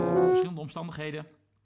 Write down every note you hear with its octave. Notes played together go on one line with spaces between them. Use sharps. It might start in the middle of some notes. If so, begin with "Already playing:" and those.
Already playing: E2 C#3 F3
F#4